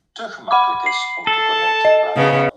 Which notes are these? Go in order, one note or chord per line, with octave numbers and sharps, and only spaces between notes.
F#5 B5 D6
C7
A4 A5
D#5
C#3 B3